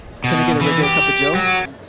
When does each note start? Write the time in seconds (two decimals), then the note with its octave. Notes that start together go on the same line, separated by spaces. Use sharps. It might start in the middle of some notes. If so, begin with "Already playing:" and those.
0.24 B2
0.61 E3
0.83 G4
1.35 F#3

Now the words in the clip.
Can I get a regular cup of Joe?